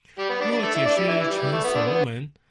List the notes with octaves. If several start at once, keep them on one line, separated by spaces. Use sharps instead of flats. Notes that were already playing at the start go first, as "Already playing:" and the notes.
G3 G4
B3 B4
D4 D5
D4 D5
A3 A4
E4 E5
D4 D5
G3 G4
E3 E4
E3
G3
G3
A3
B3
D3 D4
B3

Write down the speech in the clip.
若解释成所罗门，